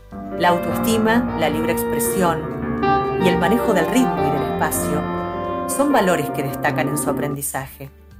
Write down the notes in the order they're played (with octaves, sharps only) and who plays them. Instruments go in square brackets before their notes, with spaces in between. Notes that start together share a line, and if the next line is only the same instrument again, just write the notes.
[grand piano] G2
G3
[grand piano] A#2 [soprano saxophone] C5
[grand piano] A#1
A#1
A#1
[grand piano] A#1 [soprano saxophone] A#4
[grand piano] A#3
A#2
A#2
D2
C3
D2
D2
[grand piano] C3 [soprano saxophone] G4
[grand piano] D2
[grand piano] D2 [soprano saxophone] A#4
[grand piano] G3 [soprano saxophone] G4
[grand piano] F3 [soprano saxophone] D4
[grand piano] F3 [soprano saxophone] F4
[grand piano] F3 [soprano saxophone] G4
[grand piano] F2 [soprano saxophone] G4
[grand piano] F2 [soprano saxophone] F4
[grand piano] G1
F2
F3
C4
G3
C4
C4
A#4
C4
C3
C4
C3
C3
C3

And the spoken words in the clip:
La autoestima, la libre expresión y el manejo del ritmo y del espacio son valores que destacan en su aprendizaje,